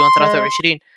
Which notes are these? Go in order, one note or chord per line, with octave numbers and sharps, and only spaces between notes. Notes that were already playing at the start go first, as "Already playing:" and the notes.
Already playing: C6
G#3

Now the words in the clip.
1 23